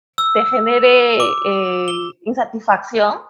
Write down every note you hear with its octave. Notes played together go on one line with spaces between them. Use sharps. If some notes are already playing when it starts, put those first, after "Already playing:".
E6
D6
G7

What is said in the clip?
te genere eh, insatisfacción